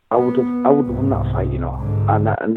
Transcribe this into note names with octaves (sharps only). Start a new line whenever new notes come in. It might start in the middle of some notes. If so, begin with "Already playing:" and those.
B3
C2 G#2
G#2 D3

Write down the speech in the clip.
I would have, I would have won that fight, you know. And and